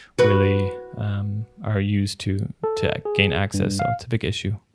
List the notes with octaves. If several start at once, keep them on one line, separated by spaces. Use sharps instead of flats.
F#4 B4
A4
G#4
G2
F5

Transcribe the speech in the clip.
really um, are used to to gain access. So it's a big issue.